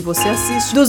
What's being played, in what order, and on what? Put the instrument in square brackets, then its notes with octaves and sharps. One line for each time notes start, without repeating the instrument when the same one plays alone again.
[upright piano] G#1 F7 [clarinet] F4 [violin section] G#5